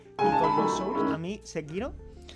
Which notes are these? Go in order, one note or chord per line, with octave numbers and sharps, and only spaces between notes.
C#3 G#3 D#4 G#5
A5
B5
D#3 F#3 A3
D#3 G#3 C#4 E4